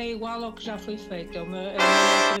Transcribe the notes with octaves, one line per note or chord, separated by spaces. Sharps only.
C#4 D4 E4 G4 C5